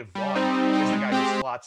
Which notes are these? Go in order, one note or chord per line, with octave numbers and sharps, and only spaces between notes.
G3
C4 D#4
G3
C4 D#4
G#3
C4 G4